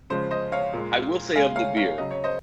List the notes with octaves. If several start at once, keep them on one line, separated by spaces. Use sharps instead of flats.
C#3 F3 G#3 C5
C5 D#5
C#5 F5
A#2 G#3
C#3 G#3 F5 G#5
C#5 F5
C#5 F5
C#3 F#3 D#5
C#5
C5 D#5